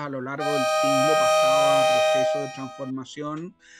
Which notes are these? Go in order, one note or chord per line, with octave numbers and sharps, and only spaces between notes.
D#5 G5